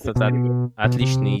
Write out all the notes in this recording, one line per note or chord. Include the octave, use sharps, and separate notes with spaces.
B2
B2
C3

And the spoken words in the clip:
тут отличные